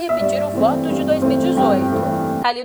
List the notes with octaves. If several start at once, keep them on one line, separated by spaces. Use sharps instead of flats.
E5
G2 D5
E3 A3 C4
G2
E3 A3 C4
G2 G5
E3 A3 C4